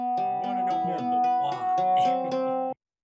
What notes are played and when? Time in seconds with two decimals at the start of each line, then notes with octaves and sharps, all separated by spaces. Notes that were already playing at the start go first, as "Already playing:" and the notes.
Already playing: B3
0.17 G3
0.44 B3
0.70 E4
0.98 B3
1.24 B4
1.52 F#4
1.78 F#3
2.05 C4
2.31 C4